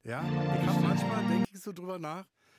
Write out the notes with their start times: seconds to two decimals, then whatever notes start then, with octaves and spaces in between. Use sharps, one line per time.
0.15 F2 D3 F3 A#3 A5
0.53 A5
0.91 A#2 G3 A#3 A#5